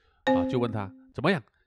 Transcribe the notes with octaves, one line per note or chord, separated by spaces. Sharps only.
C4 C5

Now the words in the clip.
啊，就问他怎么样，